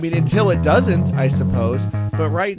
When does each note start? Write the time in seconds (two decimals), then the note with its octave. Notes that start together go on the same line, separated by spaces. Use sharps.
0.13 B2 D#3
0.32 B2 E3
0.53 E2
0.73 F#2 F3
0.93 C#3
1.13 C#3
1.32 F#2
1.53 G#2
1.73 G#2
1.93 G#2
2.13 G#2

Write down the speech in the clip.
mean, until it doesn't, I suppose. But right